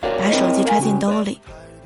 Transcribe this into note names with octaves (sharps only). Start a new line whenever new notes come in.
F#4 A#4 B4 C#5 D5 F5
C4 E4 A#4 C5 C#5 D#5
A#4 F5 G#5
C#3 C#4 F#4
B4 C#5 D5